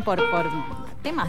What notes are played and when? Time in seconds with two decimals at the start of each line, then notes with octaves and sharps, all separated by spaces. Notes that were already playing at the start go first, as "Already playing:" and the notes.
0.18 A#4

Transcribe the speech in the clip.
por, por temas